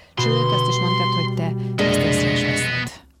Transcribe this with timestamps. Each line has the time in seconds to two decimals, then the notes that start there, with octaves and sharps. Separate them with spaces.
0.18 B2 D3 C6
0.76 G3
1.79 C2 F2 G#3 A#3 B3 D4 D#5